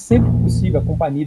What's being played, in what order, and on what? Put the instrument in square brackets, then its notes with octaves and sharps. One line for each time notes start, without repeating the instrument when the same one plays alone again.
[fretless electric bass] A#1 E2 A#2